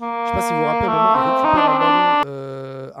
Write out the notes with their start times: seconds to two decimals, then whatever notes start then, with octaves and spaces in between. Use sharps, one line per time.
0.01 A#3
0.87 A3
1.15 C4
1.44 D#4
1.56 D4
1.67 C4
1.79 D4